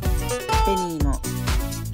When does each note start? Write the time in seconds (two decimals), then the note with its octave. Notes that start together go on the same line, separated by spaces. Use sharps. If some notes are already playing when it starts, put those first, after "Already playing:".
0.21 A#4
0.31 B3
0.40 F#4
0.49 A4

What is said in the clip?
ペニーの。